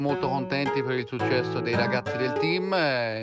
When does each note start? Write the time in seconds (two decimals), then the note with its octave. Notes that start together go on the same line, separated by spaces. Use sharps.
0.09 F#3
0.66 G#4 A#4
1.19 A2 E3 F#4
1.73 C3 G3 G#3
2.06 D3 D4
2.36 G#4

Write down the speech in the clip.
molto contenti per il successo dei ragazzi del team, eh,